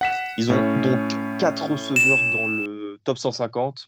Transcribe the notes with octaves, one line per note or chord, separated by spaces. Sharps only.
F#5 B6 E7
A2 C#4
E7